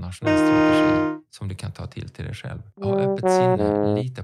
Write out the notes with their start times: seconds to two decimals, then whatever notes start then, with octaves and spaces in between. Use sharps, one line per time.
0.24 D#3 D#4 F4
2.80 G3
3.23 F#3
3.57 G#2